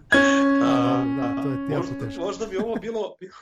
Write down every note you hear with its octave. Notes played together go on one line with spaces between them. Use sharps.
C#4 G#6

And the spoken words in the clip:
A, dobro, da, to je možda, teško. Možda bi ovo bilo